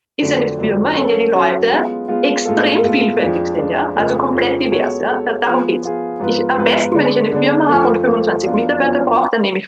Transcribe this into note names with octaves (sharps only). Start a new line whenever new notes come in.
F2 D3 F#3 A3 D4
F2 D3 F#3 A3 D4
F#3 C#4 F#4 A4 C#5
F#3 C#4 F#4 A4 C#5
G#3 B3 F4
G#3 B3 F4
A2 G#3 B3 F4 A4
A2 G#3 B3 F4 A4
F2 F3 G#3 D4
F2 F3 G#3 D4
F2 C#3 F3 A3 C#4
F2 C#3 F3 A3 C#4
G#3 B3 F#4 A4 C#5
G#3 B3 F#4 A4 C#5
F3 B3 F4 G#4
F3 B3 F4 G#4
G#2 F3 B3 F4 B4
G#2 F3 B3 F4 B4
D3 G#3 B3 D4
D3 G#3 B3 D4
F2 F3 A3
F2 F3 A3
F#2 F3 B3 D4 F4
F#2 F3 B3 D4 F4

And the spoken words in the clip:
ist eine Firma, in der die Leute extrem vielfältig sind, ja, also komplett divers, ja, darum geht's. Ich, am besten, wenn ich eine Firma habe und 25 Mitarbeiter brauche, dann nehme ich